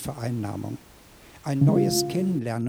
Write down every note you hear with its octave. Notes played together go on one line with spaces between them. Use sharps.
C#3
G#3
F4